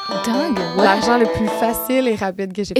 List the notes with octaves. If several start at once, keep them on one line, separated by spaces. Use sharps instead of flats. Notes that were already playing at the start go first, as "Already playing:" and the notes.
Already playing: G4
G3
G3
B3
D4
E3
E3
A3